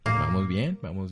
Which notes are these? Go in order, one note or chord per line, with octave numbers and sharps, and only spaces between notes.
A2 A#3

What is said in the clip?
Vamos bien, vamos